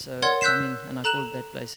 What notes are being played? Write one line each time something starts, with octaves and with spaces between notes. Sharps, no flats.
A#4 C#5 D5 F#5 C6 G#6
E6 F#6 G6 B6 C7 E7
A4 A#5 F#6 E7 F#7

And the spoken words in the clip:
So I mean, and I call it that place.